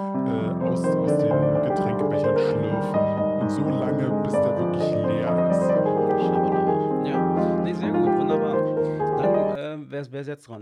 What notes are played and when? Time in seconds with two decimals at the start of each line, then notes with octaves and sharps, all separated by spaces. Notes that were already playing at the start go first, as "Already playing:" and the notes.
Already playing: G3
0.14 C3
0.38 F2
0.61 F2 C5
0.84 D#3 C5
1.07 D3 D5
1.19 D5
1.31 D2 C5
1.42 D5
1.55 D2 D5
1.70 G4
1.78 G3
1.86 G4
2.00 D3 G#4
2.13 D5
2.24 A#3 C5
2.36 A#4
2.47 D#2
2.71 G3
2.94 G3 D#5
3.17 G#2 D#5
3.41 G#2
3.64 C4
3.87 D3
4.10 G#3
4.33 G2 D5
4.57 F3
4.80 D3 D#5
4.92 D5
5.03 F2 C5
5.27 F2 D#5
5.38 D#5
5.50 G3 D5
5.61 C5
5.69 D5
5.74 D#3 C5
5.85 G#4
5.96 A#3 G4
6.09 G4
6.21 F2 G#4
6.35 G4
6.44 G3
6.52 G4
6.67 D#3 G#4
6.91 C4
7.14 F2 G4
7.36 G#3 F4
7.60 F3
7.83 G#2
7.94 F4
8.07 G#2 G4
8.30 A#3 A#4
8.53 D#3 C5
8.76 D#2 A#4
8.99 D#2 G#4
9.12 G4
9.24 G3 D5
9.34 D#5